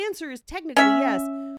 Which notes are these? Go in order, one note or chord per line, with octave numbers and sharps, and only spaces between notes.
C#4 E5